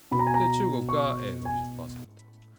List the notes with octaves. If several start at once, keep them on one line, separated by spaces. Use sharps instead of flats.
B2 B5
A#5
G#5
A#5
C#6
G#5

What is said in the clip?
で中国が、えー、60%